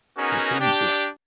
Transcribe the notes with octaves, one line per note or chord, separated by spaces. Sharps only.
B3 C#4 D#4 F#4 G#4 A#4
D4 G4